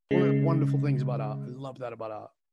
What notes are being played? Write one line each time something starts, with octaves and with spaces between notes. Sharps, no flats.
C#3 G#3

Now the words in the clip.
One of the wonderful things about art. I love that about art.